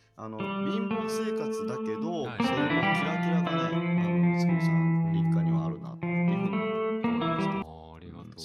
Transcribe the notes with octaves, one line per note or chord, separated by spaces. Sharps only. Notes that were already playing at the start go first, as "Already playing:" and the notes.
G3
A3
A#3
C4
D3 D4
E3 E4
G3 G4
F3 F4
E3 E4
F3
F3
F3
E3
F3
G3
A3
A#3
E3 E4
G3